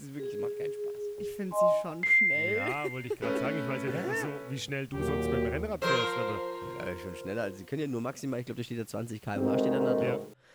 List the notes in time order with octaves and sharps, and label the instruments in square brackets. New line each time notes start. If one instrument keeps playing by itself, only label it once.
[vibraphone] G#4
D#5 G#5 C6
[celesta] C7
[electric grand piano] A3 C#4 B4
[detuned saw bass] D#2 [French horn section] A#2 F#3 [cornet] G4
[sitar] F3 A#4 C5
[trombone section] D2 G#2 D#3 [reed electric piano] C4 G4